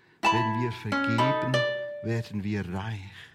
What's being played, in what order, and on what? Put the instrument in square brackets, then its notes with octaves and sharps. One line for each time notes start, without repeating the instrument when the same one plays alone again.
[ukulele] E4 A5 B5
C#4
D#4 A4 B5
D5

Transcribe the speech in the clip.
Wenn wir vergeben, werden wir reich.